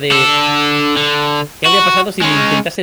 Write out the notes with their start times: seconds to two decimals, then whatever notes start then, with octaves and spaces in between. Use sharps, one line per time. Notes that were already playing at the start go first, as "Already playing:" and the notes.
0.11 D4 A4
0.97 D3
1.65 F#4
2.21 G#3 C#4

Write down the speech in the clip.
de ¿Qué habría pasado si me intentase